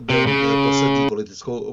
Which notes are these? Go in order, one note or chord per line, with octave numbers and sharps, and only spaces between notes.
C3
C#3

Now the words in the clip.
byl posedlý politickou